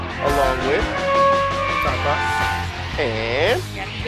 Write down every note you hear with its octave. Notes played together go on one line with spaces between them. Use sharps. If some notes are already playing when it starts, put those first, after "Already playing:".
C4 F4
G3 A#3 D#4 G#4 C5 F#5
C#5
D#4 C5 D5 C#6 D6
A4 F#5 G5 A5 C6 D6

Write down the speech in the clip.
along with Todd and